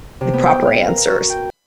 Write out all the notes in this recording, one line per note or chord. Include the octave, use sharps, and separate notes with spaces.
C3
B3
G5
F5
A#4
F#4
G5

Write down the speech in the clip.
the proper answers.